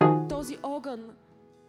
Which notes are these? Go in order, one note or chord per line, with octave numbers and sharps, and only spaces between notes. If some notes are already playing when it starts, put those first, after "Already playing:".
D#3 F3 F#4 G#4